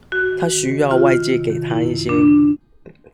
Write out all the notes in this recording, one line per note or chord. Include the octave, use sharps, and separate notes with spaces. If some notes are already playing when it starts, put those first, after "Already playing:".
G#2 F#4
D#3
D#3
D#3
C3 F4
D#3
C3
D#3
F#2 E4
F#2
C#3 D4
C#3